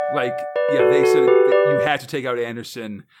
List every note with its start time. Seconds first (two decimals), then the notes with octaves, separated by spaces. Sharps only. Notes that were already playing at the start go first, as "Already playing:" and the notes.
Already playing: D5 F#5
0.56 B4 D5
0.69 B4
0.79 F#4 A4
1.03 F#4 A4
1.28 G4 B4
1.52 B4 D5